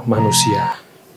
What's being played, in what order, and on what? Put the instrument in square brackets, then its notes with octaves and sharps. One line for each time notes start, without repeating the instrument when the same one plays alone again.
[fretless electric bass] C3 F3 A3 [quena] A#5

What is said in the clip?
manusia.